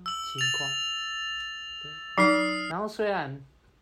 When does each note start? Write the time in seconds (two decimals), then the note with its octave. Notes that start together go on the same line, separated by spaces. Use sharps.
0.06 E6 F#7
0.38 A6 F7
2.18 F#3 D#4 D#6 F6 C7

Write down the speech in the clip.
情况。对然后虽然